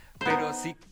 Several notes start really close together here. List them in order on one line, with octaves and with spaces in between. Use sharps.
C5 B3 D#4